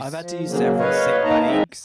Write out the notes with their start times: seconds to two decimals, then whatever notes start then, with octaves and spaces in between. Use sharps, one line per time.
0.18 F3
0.47 C#3 F#3 A#3
0.78 B4 C#5 D#5 F5
1.23 A#3 D#4 A5 A#5
1.47 G#3 C4 D#4 E5